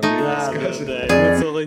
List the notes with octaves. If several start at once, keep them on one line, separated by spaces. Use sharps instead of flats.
A3 D#4
F2 G#4 D5